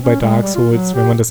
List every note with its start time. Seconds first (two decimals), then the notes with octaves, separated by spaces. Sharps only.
0.04 C#4
0.21 G#3
0.42 G3
0.55 F4
0.73 F#3
0.95 G4